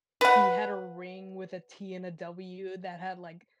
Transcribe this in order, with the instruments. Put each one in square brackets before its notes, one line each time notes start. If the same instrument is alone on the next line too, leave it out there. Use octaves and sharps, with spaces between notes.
[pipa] B4 F#5